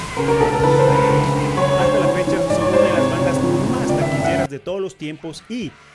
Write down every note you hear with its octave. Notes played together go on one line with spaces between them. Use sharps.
C#3 A#4
A#4
C#2 A4
A#4
E3 B4
C5
C#2
B4
D3
D2
F#3 C#5
D2 C5
E3 C#5
E3
G#2 D5
C#5
G#2 C5
C#5
C3
C#2
F3
C#2
D#3 D5
E5
F#2
F#5